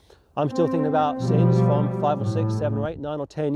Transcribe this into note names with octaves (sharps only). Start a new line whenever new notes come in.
C4
B2 F3 G3
A2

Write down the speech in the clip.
I'm still thinking about sins from five or six, seven or eight, nine or ten